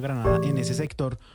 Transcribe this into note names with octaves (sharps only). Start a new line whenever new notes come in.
A2 E3 G4 G#4 D5